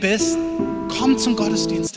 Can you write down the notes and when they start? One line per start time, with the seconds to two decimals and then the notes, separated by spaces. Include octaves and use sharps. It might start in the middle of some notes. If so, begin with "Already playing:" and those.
0.19 E4
0.59 G3
0.99 A3
1.38 E3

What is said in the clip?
bist, komm zum Gottesdienst